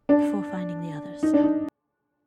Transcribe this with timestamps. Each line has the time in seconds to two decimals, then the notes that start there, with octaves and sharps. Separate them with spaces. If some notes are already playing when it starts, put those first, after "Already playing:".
0.09 D4
1.23 D#4
1.34 D4
1.44 D#4